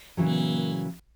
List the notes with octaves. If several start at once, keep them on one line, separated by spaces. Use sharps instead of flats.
A#2 C#3 E3 F#3